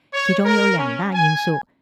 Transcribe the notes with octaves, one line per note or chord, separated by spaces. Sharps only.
C#5
A#4
C#4
G#5